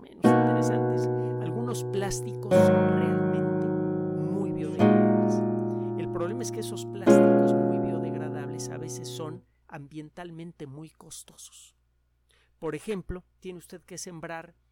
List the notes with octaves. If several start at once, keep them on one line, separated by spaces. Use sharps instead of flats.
B2 A#3 D#4 F#4
G#2 D#3 F#3
A#2 G#3 D#4 F#4
B2 G#3 C#4 F4